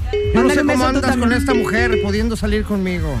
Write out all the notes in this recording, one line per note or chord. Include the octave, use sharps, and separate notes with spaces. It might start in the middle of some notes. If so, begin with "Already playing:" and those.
G#4
F#4
B3
C#4
G#4
F#4
F#4
G#4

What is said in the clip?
Yo no sé cómo andas con esta mujer pudiendo salir conmigo.